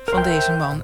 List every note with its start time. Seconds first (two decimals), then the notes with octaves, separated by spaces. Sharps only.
0.08 A#4
0.13 C5
0.18 G5
0.22 E5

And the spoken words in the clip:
van deze man.